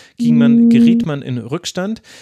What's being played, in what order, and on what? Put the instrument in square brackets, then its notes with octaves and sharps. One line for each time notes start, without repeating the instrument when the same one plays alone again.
[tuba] A#3